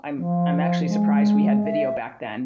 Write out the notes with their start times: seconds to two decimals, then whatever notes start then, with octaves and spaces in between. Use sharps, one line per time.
0.17 F3
0.88 G#3
1.63 E5